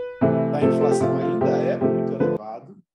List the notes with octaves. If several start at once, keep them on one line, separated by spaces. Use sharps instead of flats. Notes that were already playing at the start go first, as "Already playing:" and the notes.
Already playing: B4
C3 E3 A3
C3 F3 A3 A4
A4
G4
C3 F3 A3 F4
F4
C3 F3 A3 G4
C3 F3 A3 G4
D3 F3 A3 B4